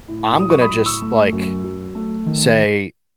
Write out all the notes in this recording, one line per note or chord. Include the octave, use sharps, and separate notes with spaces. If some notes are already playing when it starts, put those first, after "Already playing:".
A2
F#3 D#6
C#6
B5 D#6
A2
C#6 E6
A3
F#2
F#3
A3
D#3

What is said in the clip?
I'm gonna just like say,